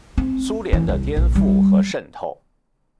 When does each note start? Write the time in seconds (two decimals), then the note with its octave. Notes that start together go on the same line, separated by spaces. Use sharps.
0.18 C4
0.73 E3
0.89 C2
1.17 A#1
1.35 G3